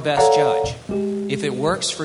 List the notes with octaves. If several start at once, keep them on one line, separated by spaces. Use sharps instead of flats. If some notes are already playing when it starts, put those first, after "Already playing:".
A4 C#5 D5 F5 F#5 A#5
G#3 G4